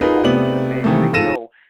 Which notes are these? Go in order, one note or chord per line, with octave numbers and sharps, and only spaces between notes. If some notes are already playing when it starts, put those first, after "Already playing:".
D#4 F4 G#4 A#4 B4
C3 A3 B3 D5 F#7
C3 D#3 E3 G3 A3 A#3
G#2 F4 A4 A#6 D#7 E7